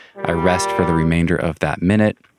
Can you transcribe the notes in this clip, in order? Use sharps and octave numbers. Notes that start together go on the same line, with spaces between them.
A#2 G3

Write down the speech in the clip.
I rest for the remainder of that minute,